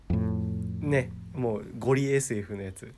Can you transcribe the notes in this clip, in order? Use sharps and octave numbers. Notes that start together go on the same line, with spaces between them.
F2 A2